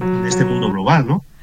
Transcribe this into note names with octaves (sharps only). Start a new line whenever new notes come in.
F#3
F#3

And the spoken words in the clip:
En este mundo global, ¿no?